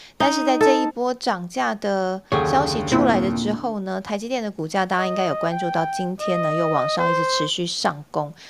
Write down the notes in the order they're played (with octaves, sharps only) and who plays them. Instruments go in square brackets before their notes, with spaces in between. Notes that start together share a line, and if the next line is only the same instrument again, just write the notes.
[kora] D#4
A4
[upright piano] F#1 D#2 [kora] D3 G4 G#4 [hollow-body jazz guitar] C#5
[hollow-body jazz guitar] A#2 [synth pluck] C4 E4
[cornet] D#5
G5
D#5
C5